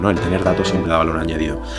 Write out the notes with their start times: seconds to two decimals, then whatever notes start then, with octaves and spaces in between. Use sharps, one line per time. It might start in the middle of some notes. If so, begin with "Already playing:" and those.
0.16 A#2 D3
0.46 E3 G3
0.65 G3